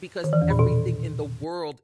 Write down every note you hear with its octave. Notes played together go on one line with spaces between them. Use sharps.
D#3
E3
E2
A#2
B2